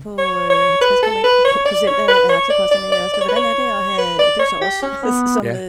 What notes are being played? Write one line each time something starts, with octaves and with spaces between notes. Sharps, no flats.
C#5
C#5
B4
A4
B4
C#5
D5
C#5
B4
C#5
D5
D5
D5
D5
C#5
B4
C#5
B4
D5
C#5
G4
C#4
B3